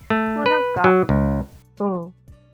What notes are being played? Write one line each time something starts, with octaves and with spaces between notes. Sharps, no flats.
A3
B4
F#3
C#2